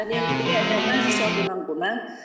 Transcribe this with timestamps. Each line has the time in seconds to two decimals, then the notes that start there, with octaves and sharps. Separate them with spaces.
0.13 E3
0.29 C3
0.45 D3 F3
0.60 C3 G#3
0.76 B2 A3
0.92 A3
1.08 C3 G#3
1.24 F3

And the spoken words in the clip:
Dan yang ketiga ada mahasiswa kunang-kunang